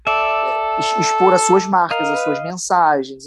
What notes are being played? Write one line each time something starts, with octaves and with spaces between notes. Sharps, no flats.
A4 D5 E5
A#4 D#5 F5
B4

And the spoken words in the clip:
é, expor as suas marcas, as suas mensagens.